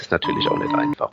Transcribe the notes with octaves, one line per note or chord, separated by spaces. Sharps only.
D3 B5
D3 B5
D3 A#5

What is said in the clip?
das natürlich auch nicht einfach.